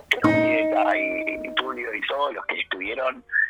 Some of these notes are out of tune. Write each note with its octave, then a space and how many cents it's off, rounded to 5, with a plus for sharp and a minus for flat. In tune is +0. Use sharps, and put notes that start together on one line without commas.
D#4 +15